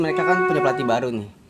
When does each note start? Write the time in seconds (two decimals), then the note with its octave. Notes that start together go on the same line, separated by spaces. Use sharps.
0.05 F#4